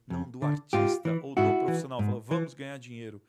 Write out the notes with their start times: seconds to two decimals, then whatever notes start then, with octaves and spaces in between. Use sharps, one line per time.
0.10 F2
0.42 D3
0.73 G#2 F4 G4
1.05 E3
1.37 G#2 E4 F#4
1.68 E3
1.99 G#2
2.31 E3